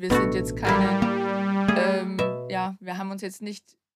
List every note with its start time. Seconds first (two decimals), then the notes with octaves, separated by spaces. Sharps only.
0.10 A1 B2 A3 B3 D4 F#4
0.65 A2 G3 A#3 E4
1.02 A#3 G4
1.68 A3 G#4
2.19 B2 E5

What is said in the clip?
Wir sind jetzt keine, ähm, ja, wir haben uns jetzt nicht,